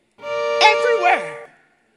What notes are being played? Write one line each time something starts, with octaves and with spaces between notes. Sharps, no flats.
A#4 D5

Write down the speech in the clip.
Everywhere.